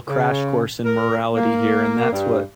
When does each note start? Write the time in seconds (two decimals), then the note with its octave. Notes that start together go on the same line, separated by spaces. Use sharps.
0.09 C#3
0.85 A#4
1.35 A#3
2.12 G2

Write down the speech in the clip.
crash course in morality here, and that's what